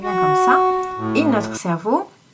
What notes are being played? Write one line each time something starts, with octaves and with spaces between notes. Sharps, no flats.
F#4
A2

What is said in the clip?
bien comme ça. Et notre cerveau